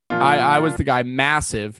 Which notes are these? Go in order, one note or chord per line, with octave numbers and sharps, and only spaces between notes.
A#2 F3 F4
F4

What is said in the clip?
I, I was the guy massive.